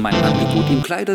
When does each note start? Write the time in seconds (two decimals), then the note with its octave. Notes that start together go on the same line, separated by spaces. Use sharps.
0.11 G2 E3 F3 A3 C4
0.23 D3
0.34 C3
0.46 C3
0.56 D3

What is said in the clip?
mein Angebot, ihm Kleider